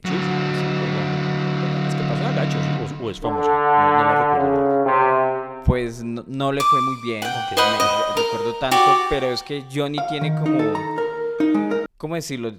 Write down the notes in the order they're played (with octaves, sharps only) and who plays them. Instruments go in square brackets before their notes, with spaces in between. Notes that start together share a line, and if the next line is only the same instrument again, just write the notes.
[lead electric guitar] D3 F#3
[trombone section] D3
C#3
C3
[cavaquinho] D6
F#5 G5
C5 D#5 F#5 B5
D#5
A#4
F#4 G4 D5
[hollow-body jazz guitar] F5
D#3
D#4
A4
A#5
A#4
D#4
G#3
A#4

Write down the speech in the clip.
Sí, sí. Sí, de la... Pero de las que pasó de agacho, sí. O, o es famosa. No, no la recuerdo, la verdad. Pues no, no le fue muy bien. Ok, Me re- recuerdo tanto, pero es que Johnny tiene como, ¿cómo decirlo?